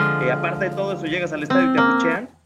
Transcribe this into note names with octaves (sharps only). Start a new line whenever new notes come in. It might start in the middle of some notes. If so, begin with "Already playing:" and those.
Already playing: D3 F3 G#3 F4
C4
A#3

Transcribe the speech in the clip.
eh, aparte de todo eso, llegas al estadio y te abuchean,